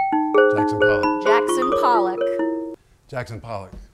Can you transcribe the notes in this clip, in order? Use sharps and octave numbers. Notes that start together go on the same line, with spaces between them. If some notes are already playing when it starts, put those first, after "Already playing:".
Already playing: G5
D#4
G#4 C5
D#4
G#4 C5
D#4 B5
G#4 C5 C6
F4 C#6
D#6
A#4 C#5 D6
F4
A#4 C#5
E4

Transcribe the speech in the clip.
Jackson Pollock. Jackson Pollock. Jackson Pollock.